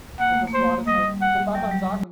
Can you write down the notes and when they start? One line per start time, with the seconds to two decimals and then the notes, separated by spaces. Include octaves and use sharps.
0.19 A#3 F#5
0.33 A3
0.47 A#3
0.54 C5
0.87 G3 D#5
1.21 F#5
1.54 F#3 G5
1.71 G3